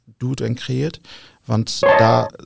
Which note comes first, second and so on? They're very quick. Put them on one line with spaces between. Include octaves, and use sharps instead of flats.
C#5 C6 A5 D#5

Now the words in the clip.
doet en creëert. Want daar